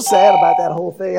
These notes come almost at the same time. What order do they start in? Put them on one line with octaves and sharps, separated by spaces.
G5 A#5 F#5